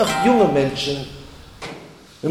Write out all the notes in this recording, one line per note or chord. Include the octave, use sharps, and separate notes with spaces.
A#4 E5 G5 C6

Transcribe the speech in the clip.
auch jungen Menschen. Wenn